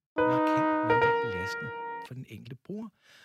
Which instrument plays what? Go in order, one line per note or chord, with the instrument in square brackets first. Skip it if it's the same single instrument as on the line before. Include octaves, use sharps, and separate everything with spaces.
[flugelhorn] D#4 [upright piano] B4
[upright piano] A#4
A#4